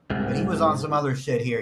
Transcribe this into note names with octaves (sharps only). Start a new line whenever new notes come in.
C2 G#2